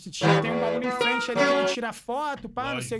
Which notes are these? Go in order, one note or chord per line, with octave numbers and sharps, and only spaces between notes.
A2 D#3 G3
E2
B3
A#4
F#3 A3 C#4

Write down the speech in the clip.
Tu Já tem um bagulho em frente ali que tu tira foto, pá, não sei